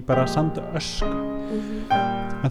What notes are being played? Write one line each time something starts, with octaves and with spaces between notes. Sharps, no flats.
A#2 F3 G#3 G4
C#3 G#3 D#5
A#2 G3 G5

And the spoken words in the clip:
bara sand og ösku mhm, en